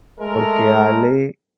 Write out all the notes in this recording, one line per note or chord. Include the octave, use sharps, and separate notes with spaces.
G#3 A3 A4 A#4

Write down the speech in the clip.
Porque Ale